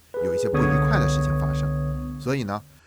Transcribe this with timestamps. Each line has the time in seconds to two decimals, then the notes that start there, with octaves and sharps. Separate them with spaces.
0.14 G#4 B4
0.53 C2 D3 B3 C#5 D#6 G#6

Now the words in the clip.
有一些不愉快的事情发生。所以呢，